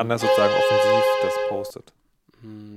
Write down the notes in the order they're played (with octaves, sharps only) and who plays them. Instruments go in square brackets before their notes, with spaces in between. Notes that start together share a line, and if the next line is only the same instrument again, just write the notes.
[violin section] G#4 C5